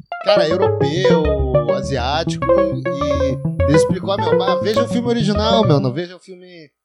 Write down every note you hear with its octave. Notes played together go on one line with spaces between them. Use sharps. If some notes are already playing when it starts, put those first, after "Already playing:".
F5
E5
D#5
F3 D5
G#2 C#5
A4
G#2 G#4
F3 G#4
C#3
B4
F3 A#4
C#2 D#5
C#2
D3 D5
G3 C#5
D#2
D#2
C3
E3
C2 C#5
C5
G3 C#5
C3
F3 C#5
E2 D5
C#5
E2
C5
C#3
E3
F2 C#5
G3 B4
F3
A2
A2 A4
A#4
F3 B4
F#3 C5
A2
A2 C#5
F#3
C3
D#3
E2 D#5
D5
G3 C#5
B2 D5
G3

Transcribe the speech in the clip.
cara, europeu, asiático, e eles explicam, ah, meu, bah, veja o filme original, meu, não veja o filme.